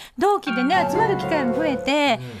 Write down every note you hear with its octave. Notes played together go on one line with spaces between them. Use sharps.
F#3 G5 C#6 F6
G1 A#2 F#3 C#4 A5
C#2 G#3 F#4 A5 B5 C7
D2 A2 C5 F5
B4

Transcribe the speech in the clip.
同期でね集まる機会も増えて、